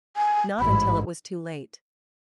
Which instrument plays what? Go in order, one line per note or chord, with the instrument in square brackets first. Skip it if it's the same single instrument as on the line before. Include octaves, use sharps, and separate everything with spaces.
[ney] G#5
[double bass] A1 G#2 [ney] B5